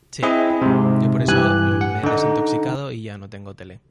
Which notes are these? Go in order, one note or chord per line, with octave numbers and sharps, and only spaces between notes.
C4 E4 G#4 D#5
G#2 C3
G2 E3 G4 G#5 F#6
F#5
D3 D#4